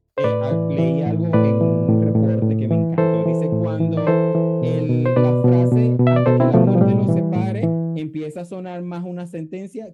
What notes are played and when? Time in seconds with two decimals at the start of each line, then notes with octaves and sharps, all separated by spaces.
0.18 C5
0.24 A2 B4 D5
0.51 E3
0.78 E3
1.06 A2
1.33 A2 B4 D5
1.61 E3
1.89 A2
2.15 A2
2.42 A2
2.70 E3
2.98 E3 A4 C5
3.25 E3
3.52 A2
3.80 E3
3.97 D5
4.07 E3 A4 C5
4.35 E3
4.62 B2
4.90 B2
5.06 C5
5.16 B2 B4 D5
5.44 B2
5.72 B2
5.99 B2
6.07 E5
6.16 D5
6.26 B2 A4 C5
6.40 C4 E4
6.54 B2 F3 A3
6.67 G3
6.75 F3
6.81 A2 G3
7.09 E3
7.36 A2
7.63 E3